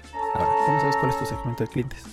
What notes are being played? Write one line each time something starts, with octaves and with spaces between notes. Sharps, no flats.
C#4 A4 A5 A#5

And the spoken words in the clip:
Ahora, ¿cómo sabes cuál es tu segmento de clientes?